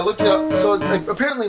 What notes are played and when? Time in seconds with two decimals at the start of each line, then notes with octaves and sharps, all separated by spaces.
0.19 D3 F#3 D#4
0.50 D3 F#3
0.81 D3 F#3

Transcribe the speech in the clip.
looked it up. So uh, apparently,